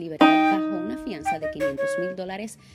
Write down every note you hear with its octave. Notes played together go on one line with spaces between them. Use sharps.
D#4 G5
G5
D#5
C#5
C#5